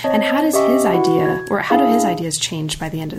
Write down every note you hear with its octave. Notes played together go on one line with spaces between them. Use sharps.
C4 C#5 D#5 A5
C#4 G4 D#5 E5 C#6
E4 F#4 B4 F#5
G#6
D4 E4 G#4 E5 F5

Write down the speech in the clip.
And how does his idea, or how do his ideas change by the end of